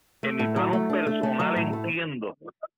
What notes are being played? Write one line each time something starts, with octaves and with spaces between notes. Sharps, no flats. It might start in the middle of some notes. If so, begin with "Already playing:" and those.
A3
A2
F#3
A3
D4
A3
A3
F#3
A2
A3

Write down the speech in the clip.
en mi plano personal, entiendo